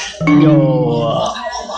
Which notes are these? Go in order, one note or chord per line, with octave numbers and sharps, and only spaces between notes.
E3
D4
D3
D#4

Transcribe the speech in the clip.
有。